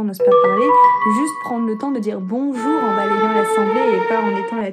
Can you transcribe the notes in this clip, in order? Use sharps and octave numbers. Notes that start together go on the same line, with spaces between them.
B4
D6
B6
C#6
B5
B6
C#6
A4
A#4